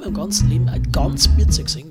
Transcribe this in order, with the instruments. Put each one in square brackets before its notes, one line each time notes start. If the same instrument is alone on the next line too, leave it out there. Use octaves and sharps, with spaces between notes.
[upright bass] G#3
B2
A#1 C3
C#3 C#4
A1 D2
D#3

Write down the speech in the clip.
meinem ganzen Leben ein ganz Bierzeug gesehen,